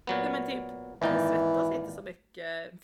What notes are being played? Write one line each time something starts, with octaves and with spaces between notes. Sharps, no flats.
A#2 F#3 B3
G#1 A#2 E3 D#4